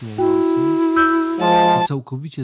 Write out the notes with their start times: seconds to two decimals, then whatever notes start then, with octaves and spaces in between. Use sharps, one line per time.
0.18 E4 F#4 G5
0.96 E6 G6
1.40 F3 G#3 A5